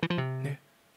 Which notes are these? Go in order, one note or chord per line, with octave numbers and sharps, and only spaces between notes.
E3
F3
C3